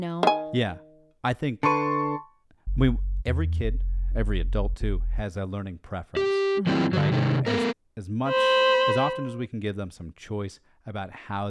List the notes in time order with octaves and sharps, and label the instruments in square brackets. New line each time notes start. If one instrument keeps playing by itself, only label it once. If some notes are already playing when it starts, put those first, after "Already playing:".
[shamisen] D#3 G#5
[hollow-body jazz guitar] D3 B4 [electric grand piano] A5 C6 C#6
[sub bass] F#1
F#1
E2
F1
E1
[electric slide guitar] G4
D#3 F#3 G3 C4 D#4 E4
D3 F#3
C3 D#3
A3 B3 A#4
[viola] C5 B5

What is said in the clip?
know? Yeah. I think I mean every kid, every adult too has a learning preference, Mm-hmm. right? And as as much as often as we can give them some choice about how